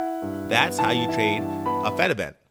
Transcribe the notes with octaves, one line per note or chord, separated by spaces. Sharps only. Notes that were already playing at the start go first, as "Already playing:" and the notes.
Already playing: E4 F#5
G2
B3
E3 A5
E4
G2
B3 B5